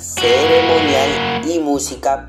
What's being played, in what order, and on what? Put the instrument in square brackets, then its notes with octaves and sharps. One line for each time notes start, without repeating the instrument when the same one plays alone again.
[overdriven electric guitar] A#3 F#4